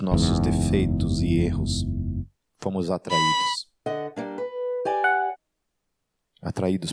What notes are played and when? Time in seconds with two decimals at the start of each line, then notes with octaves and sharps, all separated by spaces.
0.12 F#1 E2 G#2
3.11 B5
3.86 D3 D#5 F#5
4.16 G3 A#3 D4
4.38 B4
4.85 G4 D5 G#5
5.04 F#5